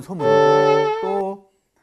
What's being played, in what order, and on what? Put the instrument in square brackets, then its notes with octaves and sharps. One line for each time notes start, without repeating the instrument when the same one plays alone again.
[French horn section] D3 G4 C#5 [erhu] A4